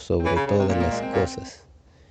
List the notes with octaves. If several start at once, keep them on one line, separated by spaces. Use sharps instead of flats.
C4
E3 C#4
C#3
C#3
C3
A#2 A#3
A#3
G#3
C4
A#2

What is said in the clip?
sobre todas las cosas.